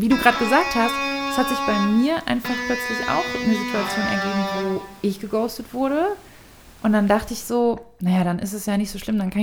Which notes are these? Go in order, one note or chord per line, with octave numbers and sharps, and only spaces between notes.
E4
B3
C#4
B3
F#3
G3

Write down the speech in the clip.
Wie du gerade gesagt hast, es hat sich bei mir einfach plötzlich auch eine Situation ergeben, wo ich geghostet wurde. Und dann dachte ich so, naja, dann ist es ja nicht so schlimm, dann kann